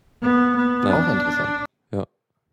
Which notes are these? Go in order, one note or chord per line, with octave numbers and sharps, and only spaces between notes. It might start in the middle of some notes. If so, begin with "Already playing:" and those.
B3
B3
D4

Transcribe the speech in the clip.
Naja, Auch interessant.